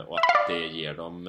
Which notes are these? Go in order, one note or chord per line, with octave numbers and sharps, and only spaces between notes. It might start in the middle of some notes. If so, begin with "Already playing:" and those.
E5
B5
F5
D5